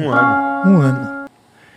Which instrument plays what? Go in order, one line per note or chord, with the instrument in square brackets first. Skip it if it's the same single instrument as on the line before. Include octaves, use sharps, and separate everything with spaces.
[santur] C#4 F5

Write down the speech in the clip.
Um ano. Um ano.